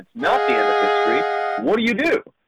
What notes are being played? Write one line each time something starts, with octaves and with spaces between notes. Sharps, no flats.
G#4 D#5 F5 F#5